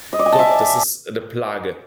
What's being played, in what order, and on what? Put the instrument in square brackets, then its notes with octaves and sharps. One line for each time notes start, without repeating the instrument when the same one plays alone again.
[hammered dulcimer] D#5
D5
G#5
A5
E5